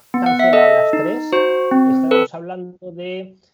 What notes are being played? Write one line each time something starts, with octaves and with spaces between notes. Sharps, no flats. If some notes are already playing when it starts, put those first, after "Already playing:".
B3
F#5
E5
A4 D#5
D#4
F#4 C5
C4
A4 B4